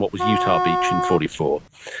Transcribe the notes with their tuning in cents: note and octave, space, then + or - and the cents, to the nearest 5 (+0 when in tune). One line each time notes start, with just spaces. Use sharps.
F#4 -30